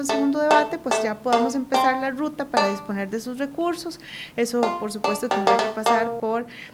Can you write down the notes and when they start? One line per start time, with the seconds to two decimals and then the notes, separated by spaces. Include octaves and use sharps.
0.09 A3
0.51 A3
0.91 A3
1.33 A#3
1.74 C4
2.57 D4
4.63 F4
5.04 D4
5.31 G3
5.47 A#3
5.59 A3
5.86 A#3